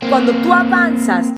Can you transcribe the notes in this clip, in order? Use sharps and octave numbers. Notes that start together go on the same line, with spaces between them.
A#3 C4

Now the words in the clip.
cuando tú avanzas